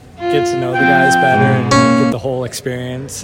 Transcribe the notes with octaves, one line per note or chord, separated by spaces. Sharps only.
F4
F3 C4 F4 G5
G#2 B2 G#3
A#3 C#4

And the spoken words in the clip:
get to know the guys better and get the whole experience.